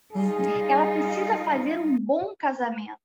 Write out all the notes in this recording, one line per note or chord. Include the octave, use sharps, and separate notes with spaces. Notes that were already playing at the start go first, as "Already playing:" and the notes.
G3 D#4 F4 G#4